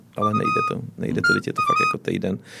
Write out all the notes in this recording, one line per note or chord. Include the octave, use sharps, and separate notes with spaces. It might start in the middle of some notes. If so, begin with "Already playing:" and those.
D6
D#6
D#6
F6
D#6
D6
D#6